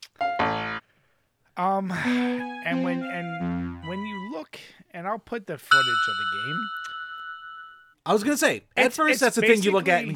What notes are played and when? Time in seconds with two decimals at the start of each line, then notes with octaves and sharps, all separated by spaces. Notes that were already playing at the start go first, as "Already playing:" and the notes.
0.21 F5
0.39 A1
2.04 B3
2.39 G#5
2.70 C4
3.01 F5
3.40 F2
3.82 B5
5.71 E6 F#6 F#7